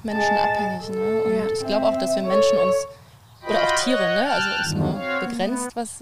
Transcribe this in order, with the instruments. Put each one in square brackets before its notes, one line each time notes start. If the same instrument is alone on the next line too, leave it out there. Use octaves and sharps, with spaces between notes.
[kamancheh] G#3 A5
A4
C4 E5
A4 C#5
[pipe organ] F4 F#4 D#5 G5 B5
C#5 D#5 F#5
G5 A5 F6 F#6
E2 G2 D3 D#3 F3
C4 F#4 C#5 F5
B3